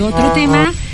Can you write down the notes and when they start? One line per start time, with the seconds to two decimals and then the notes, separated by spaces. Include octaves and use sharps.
0.10 E3
0.44 D#3